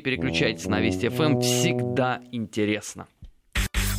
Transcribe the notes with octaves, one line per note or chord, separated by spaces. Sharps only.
E2
F#2
B2